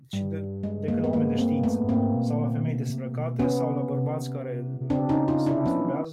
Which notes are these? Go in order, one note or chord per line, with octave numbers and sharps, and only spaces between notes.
G2 G3
G#3
G#3 A#3
B3
G#3 A#3
A#3 C4
A3 B3
G2
G#2 A#3 C4
B2
A#2
B2
C3
B2
C3 B3 C#4
C3
C#3 C4 D4
C#4 D#4
D#4 F4
D4 E4
F3 B3 C#4
F3